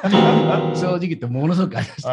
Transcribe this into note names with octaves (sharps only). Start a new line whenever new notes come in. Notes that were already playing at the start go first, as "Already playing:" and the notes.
E2 A#2 D#3 F#3 G3 C4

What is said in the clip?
正直言ってものすごくありました。